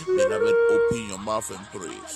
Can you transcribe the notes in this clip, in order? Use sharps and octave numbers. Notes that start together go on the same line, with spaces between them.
F#4
C5
A4
A#4